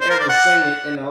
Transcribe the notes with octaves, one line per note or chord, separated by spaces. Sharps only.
C5
A#4
D5
F#5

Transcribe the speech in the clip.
ever seen it in